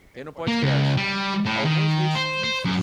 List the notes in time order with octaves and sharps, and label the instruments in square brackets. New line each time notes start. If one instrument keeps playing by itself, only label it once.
[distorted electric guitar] A#3
C#2
G3
A2
D#3
C5
C5
F#2